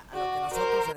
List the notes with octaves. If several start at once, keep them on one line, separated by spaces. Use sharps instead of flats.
F#4 D5
A#4 C5